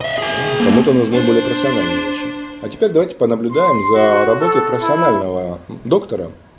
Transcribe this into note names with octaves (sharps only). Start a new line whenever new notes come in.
D#5 E5
G#4 G5
G3 A#3
D4 C5
C6
F#4
A4
E4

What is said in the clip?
Ну, кому-то нужны более профессиональные вещи. А теперь давайте понаблюдаем за работой профессионального доктора,